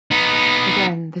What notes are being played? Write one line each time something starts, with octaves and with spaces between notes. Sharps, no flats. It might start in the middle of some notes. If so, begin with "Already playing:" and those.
B3 D#4